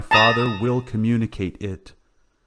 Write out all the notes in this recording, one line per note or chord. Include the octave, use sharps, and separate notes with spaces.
A5 A#5 D#6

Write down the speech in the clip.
Father will communicate it.